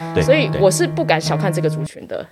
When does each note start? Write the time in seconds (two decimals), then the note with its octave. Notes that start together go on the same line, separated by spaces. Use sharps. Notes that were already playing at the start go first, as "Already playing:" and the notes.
Already playing: E3
0.16 D#3
1.26 D#3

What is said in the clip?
对，对所以我是不敢小看这个族群的。